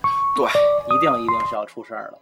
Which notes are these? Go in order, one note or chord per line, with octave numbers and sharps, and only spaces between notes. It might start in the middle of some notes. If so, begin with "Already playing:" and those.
C#6
D5
D#6
C6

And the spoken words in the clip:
对，一定一定是要出事儿的。